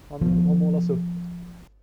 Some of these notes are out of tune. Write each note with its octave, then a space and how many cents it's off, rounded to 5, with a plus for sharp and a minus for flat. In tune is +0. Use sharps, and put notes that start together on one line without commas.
F3 +0 B3 +0